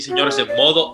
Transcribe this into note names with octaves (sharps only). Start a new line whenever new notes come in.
F#4
A4
G#4
D5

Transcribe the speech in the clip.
señores, en modo